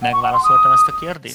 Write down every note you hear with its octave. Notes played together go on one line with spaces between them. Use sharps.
F#5
C#6
F#5
C6
D#6